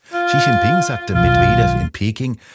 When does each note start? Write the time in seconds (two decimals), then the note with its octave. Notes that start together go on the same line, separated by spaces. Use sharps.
0.14 F4
1.15 D#1 B1 F4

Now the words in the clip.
Xi Jinping sagte Medvedev in Peking,